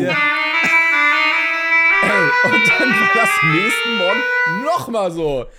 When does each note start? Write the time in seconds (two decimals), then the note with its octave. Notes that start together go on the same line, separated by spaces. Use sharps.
0.09 D#4
0.13 D4
0.33 D#4
0.53 E4
0.73 E4
0.92 D4
1.12 D#4
1.31 E4
1.52 E4
1.71 E4
1.91 G4
2.10 B4
2.31 B4
2.44 B4
2.51 A#4
2.70 F#4
2.91 G4
3.09 G4
3.29 G#4
3.50 A4
3.69 A#4
4.09 B4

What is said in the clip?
Ja. Ey, und dann war das nächsten Morgen noch mal so.